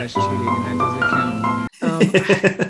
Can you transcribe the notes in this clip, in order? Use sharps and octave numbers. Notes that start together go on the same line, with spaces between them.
G2 B5
G2
E2 C6
E2
B2 D6
E2
F6
F3 E6
A2
B2 C6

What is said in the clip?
that's cheating, and that doesn't count. Um,